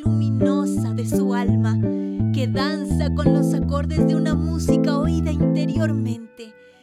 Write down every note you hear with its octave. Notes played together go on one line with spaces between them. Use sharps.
A2
G3 D4
A2
G3 D4
A2
G3 D4
A2
G3 D4
E2
E3 A3 C4
E2
E3 A3 C4
E2
E3 A3 C4
E2
E3 A3 C4
A2